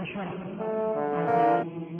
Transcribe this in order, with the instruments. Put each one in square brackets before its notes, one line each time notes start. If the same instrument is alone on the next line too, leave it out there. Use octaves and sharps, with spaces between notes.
[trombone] A3
D3
[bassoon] A#3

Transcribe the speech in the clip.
الشرع. أو في